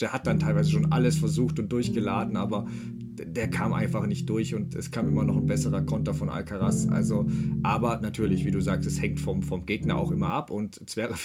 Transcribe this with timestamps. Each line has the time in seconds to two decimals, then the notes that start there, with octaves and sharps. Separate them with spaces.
0.23 D#2 D#3 F#3
1.83 B1 A#2 G3
3.42 E2 C3 F3
5.02 D#2 D3 G3 B3
6.61 D2 C3 F3 A3
8.21 D2 C#3 F#3
9.80 D2 D3 F3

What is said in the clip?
Der hat dann teilweise schon alles versucht und durchgeladen, aber der kam einfach nicht durch und es kam immer noch ein besserer Konter von Alcaraz. Also, aber natürlich, wie du sagst, es hängt vom, vom Gegner auch immer ab und Zverev